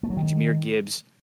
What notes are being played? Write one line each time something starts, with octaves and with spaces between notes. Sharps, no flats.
A3
F#3
D#3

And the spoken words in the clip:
and Jahmyr Gibbs.